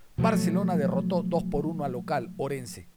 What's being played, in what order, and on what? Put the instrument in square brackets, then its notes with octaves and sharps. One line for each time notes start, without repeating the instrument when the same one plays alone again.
[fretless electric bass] B2 F3 F#3 A3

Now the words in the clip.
Barcelona derrotó 2 por 1 al local Orense.